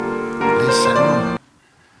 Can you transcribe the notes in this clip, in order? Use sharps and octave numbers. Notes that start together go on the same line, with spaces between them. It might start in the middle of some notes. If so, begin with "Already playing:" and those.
Already playing: D3 G3 A#3 F4 A4
D3 G3 A#3 F4 A#4
C5
C5
A2 F3 A#3 F4 D5